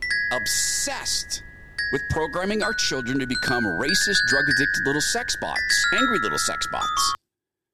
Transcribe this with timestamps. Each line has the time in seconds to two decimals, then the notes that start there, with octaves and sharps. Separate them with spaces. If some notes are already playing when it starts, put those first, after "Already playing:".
0.02 B6
0.11 G#6 A#6
1.78 G#6 A#6
2.62 F#6
3.35 F#6
3.46 G6
3.89 G#6
4.01 A6
4.15 F#6 G#6
4.30 G6 A6
4.51 G#6 A#6
5.56 A6 B6
5.70 G#6 A#6
5.84 F6
5.98 E6
6.81 D#6
6.97 C#6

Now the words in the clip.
obsessed with programming our children to become racist, drug addicted little sex bots, angry little sex bots.